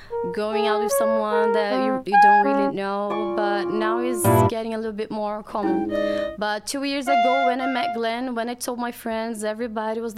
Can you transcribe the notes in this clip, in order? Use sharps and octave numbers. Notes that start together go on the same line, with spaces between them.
A#4
G#4
C#5
A#4
C4
G#5
C#4
F4 D5 G#5 C#6
G2 A#2 G3 D4 E4
G#2 C#4 E4 G5
D5 D#5
F5
F5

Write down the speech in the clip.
going out with someone that you, you don't really know. But now it's getting a little bit more common. But two years ago, when I met Glenn, when I told my friends, everybody was